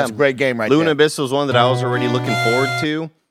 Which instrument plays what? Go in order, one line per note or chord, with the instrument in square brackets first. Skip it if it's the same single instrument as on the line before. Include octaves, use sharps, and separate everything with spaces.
[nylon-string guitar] B2
[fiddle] D4
F5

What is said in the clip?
That's a great game right Luna there. Abyss was one that I was already looking forward to,